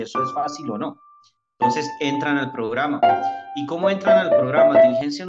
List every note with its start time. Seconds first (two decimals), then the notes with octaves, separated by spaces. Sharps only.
0.15 D6
1.62 A5
3.03 F5
3.09 G5
3.83 D5
4.07 E5
4.31 D5
4.57 E5
4.75 E5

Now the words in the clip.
eso es fácil o no. Entonces entran al programa. ¿Y cómo entran al programa? Diligencian